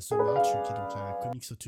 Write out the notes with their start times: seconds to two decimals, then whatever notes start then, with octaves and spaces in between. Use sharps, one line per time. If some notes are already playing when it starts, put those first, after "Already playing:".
0.11 G#4
0.19 B4
0.28 D5
0.36 F5